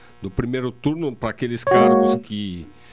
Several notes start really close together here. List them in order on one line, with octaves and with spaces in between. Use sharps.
C#5 F#4 G#3 A#3